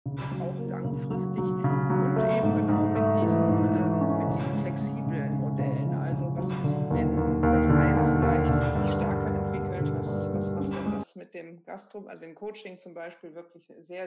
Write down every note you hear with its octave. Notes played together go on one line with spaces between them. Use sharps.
C#3
F#3
A#3
C#3
F#3
F#3
C#3
F#3
A3
G#2
G#2
A3
E3
G#2
E3
C#4
C#3
G#3
G#3
C#3
C#3
C#3
F3
C#3
F#3
D3
D#2
D#2
D#2
D3
D#2
D#2
D3
G2
G2
G2
G2
D3
G2
G3
C#4
G#3